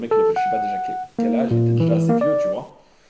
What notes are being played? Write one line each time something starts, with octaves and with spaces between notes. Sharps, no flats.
A4
F#5
A#3
A#2
E3
A#3
D5